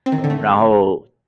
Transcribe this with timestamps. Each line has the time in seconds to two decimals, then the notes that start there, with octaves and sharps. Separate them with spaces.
0.06 C4
0.12 D#3
0.18 A2
0.24 D3
0.30 A3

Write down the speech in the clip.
然后